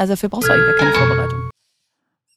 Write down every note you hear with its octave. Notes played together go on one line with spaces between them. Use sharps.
B1 A4 F6 G#6
G3 G#5 A#5
F2 B2 C#6